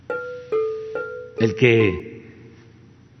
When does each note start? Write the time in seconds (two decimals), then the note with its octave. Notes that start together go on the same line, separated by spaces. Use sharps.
0.10 B4
0.52 A4
0.95 B4
1.38 A4
1.80 F#4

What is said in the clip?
el que